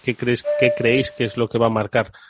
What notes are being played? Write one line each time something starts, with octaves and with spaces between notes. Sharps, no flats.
D5